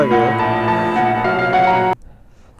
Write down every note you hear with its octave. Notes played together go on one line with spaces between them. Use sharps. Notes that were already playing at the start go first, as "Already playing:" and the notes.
Already playing: A2
A#2 F#5
A#1 A5
F3 A5
A#2 F#5
F#3 F5
F5
F#3 F#5
A#5